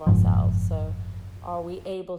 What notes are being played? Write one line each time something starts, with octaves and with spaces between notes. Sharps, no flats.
F#1 G#2 F3